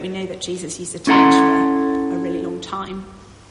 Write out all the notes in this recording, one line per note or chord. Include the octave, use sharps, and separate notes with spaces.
C#4 E4 A4 F#5 A#5 C6